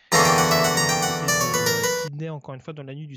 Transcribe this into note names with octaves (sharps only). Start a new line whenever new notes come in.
E2 D3 A#3 C#4 A#5
G5
F#5
E5
F#5
A#5
G5
F#5
D5
C#5
B4
A#4
B4